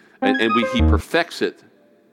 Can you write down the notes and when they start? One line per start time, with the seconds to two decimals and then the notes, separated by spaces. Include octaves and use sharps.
0.22 C4
0.34 G#6
0.49 D#6
0.62 C5
0.79 D#2